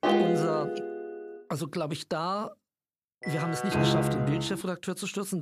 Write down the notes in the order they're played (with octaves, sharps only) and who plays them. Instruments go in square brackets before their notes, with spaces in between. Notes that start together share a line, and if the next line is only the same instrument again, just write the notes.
[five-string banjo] G#3 B3 F4 G4
[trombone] B2 [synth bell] B6
[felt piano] C#2 G#3 D#7 [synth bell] E4